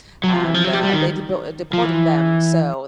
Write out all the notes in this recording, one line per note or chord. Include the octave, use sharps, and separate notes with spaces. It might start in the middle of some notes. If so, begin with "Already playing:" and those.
F#3
F3
E3
F3
F#3
G3
G3
D#3
F3
E3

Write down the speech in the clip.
And uh, they deported them so